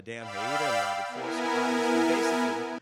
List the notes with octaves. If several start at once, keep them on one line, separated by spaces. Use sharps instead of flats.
D5 F5 G5 B5 E6
B3 E4 A#4 G#5